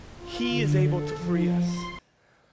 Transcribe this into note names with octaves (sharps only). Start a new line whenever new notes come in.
F4
D3
A4
F3
C6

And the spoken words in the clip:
He is able to free us.